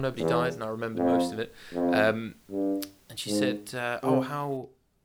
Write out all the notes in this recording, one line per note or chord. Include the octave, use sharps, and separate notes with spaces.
E2
F2
F2
G2
G#2
C3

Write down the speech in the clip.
Nobody died, and I remembered most of it. Um, and she said, uh, "Oh, how